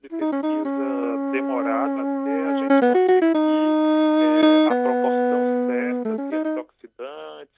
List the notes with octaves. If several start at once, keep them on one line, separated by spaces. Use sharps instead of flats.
E4
D#4
C#4
D#4
C#4
C#4
B3
F#4
F#4
E4
D#4
D#4
B3
A3
C#4
D#4
D#4